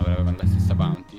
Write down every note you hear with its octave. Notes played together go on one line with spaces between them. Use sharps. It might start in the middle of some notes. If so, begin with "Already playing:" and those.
F#2
F2
F2
F2 G#2
D#3 F#3